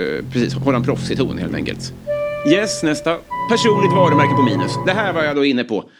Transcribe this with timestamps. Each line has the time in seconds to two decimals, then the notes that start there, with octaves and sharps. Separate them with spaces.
0.19 F1
2.07 D5
3.32 A#2 C#3 F3 B5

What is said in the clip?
eh, precis, hålla en proffsig ton helt enkelt. Yes, nästa. Personligt varumärke på minus. Det här var jag då inne på.